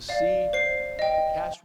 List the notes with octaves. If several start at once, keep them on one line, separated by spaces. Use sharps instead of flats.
D5 F5
C5 C7
D#5 G5